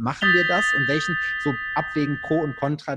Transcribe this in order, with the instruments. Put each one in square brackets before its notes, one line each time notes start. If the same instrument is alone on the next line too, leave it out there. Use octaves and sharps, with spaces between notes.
[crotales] D#6 G6 A6 B6 F7 G7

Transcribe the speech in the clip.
machen wir das und welchen, so abwägen Pro und Contra